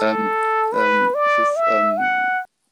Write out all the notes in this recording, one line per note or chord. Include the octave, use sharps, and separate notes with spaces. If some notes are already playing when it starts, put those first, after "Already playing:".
Already playing: A4
B4
D5
E5
F#5